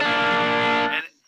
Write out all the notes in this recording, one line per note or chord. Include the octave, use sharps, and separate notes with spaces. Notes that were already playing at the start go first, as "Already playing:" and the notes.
A#3 D4